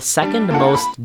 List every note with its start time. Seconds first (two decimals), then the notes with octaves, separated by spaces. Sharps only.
0.22 G3 D4
0.51 A#3 D4 F4 A4 F#5
0.75 B5